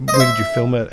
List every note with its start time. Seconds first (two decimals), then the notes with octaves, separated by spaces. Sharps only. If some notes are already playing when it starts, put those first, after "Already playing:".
0.08 D#5
0.14 C5
0.20 E5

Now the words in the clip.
where did you film it,